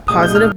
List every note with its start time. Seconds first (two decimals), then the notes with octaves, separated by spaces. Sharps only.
0.08 C2 A#2 G#3 D#4 D#6
0.23 G6
0.35 F6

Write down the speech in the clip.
positive